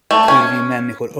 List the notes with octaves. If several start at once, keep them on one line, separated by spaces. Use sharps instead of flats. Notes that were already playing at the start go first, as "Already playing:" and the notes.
A3
C#4